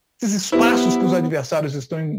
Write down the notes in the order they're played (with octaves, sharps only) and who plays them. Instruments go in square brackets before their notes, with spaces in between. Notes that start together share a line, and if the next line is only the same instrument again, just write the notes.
[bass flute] B3 [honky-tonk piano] E4 [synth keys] G4 B4 C5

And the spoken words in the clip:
Esses espaços que os adversários estão